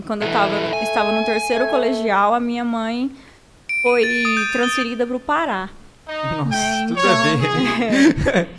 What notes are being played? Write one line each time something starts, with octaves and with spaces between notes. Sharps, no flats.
B1 E3 A3
G#5
A3
D7
D#7
A6
D#6
G6
G7
D#4
G5
C#5
G#4